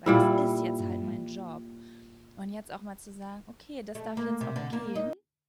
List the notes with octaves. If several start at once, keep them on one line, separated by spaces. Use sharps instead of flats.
A#2 G3 E4
A3
A#3
C3
D3
A#3
D#4